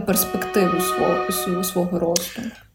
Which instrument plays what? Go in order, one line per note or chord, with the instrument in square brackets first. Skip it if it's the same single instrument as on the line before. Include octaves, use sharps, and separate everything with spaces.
[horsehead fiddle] F#4 D#5